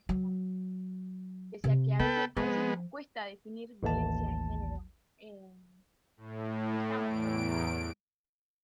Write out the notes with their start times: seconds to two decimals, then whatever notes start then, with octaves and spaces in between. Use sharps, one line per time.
0.09 F#3
1.64 C3
1.99 B3 A4 B4 G5
2.37 F3 G#3 B3
3.83 A1 D#2 A5
6.17 A2
7.06 E2 D7